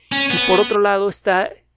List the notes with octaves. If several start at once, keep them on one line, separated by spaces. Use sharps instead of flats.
C#4
B3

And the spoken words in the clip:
Y por otro lado está